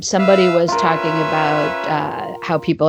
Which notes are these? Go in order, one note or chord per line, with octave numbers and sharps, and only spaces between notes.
B4 E5 F5
C#4 F4 A#4 B4 E5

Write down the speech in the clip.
somebody was talking about uh, how people